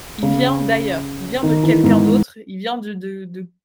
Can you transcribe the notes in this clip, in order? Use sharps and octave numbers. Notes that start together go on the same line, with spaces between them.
C#3
D#3
E3
G#2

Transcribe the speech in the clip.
il vient d'ailleurs, il vient de quelqu'un d'autre, il vient de,